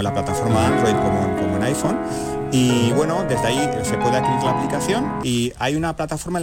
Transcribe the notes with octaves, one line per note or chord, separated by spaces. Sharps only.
C#3
G#4
B3
E4
G#3
F#4
C#3 E4
C#3
D#4
B3
G#3 E4
C#3
G#4
C#3
B3 A#4
C#5
G#3
D#5
C#3
A#5
B3 F#5
G#3
G#5
C#3
A#5
E2 B5
B3
G#3